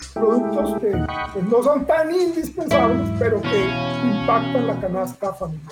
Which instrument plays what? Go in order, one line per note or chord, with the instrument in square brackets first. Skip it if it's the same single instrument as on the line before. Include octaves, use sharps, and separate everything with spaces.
[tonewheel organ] G#3 A3 E4 G4
D#2 A#2 D#4 F#5
D#5 F#5 G5 B5 C#6
[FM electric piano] E2 G#2 F#3 [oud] E4
[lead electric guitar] E2 B2 [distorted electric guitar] C#4 [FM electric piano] C#5 F5
[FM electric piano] B2